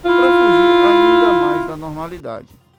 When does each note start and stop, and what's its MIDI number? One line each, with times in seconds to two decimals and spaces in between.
0.05 1.68 64
0.05 1.68 65